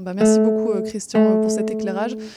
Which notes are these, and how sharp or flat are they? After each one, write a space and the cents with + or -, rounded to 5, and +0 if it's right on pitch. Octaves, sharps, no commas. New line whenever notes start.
A3 -20
A3 -20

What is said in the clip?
Ben, merci beaucoup, euh, Christian, pour cet éclairage.